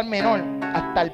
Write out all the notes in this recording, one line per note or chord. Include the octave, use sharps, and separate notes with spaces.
C#3 G#3
A3 F#4 C#5
E4 B4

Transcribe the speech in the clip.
el menor. Hasta el